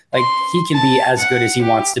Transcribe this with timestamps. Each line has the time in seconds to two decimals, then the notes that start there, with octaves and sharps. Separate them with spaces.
0.15 C6
0.73 A5
1.18 F#5
1.62 G4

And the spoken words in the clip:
like he can be as good as he wants to